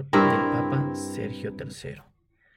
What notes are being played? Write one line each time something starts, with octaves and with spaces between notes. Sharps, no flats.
G2 C4 E4 A#4